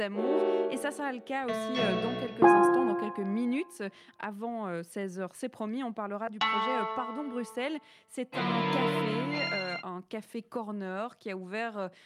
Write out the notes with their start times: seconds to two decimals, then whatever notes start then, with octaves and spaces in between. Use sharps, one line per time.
0.15 A3 D#4 F#4 G4 A#4 C#5
1.49 A3
1.75 B1 A3 A4 C#6
2.42 F4 G#5
6.41 A3
8.34 D3 F#3 B3 E4 F4 A#4
9.31 F6 C7